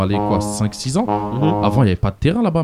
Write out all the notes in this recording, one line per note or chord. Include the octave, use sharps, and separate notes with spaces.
G#2
G#2
G#2